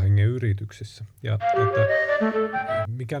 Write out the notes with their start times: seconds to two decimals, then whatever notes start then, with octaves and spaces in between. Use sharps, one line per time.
1.42 F5
1.55 G4
1.72 C#5
1.88 D#5
2.08 D5
2.21 A3
2.33 A4
2.53 G5
2.67 E5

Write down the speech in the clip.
hengen yrityksissä. Ja että mikä